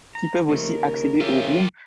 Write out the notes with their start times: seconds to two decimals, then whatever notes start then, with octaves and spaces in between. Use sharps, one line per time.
0.15 A#5
0.49 D#2 C#3 F3 A3 A#4
0.78 C#3
1.20 C#3 E3 F4 G4 E5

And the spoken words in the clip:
qui peuvent aussi accéder au room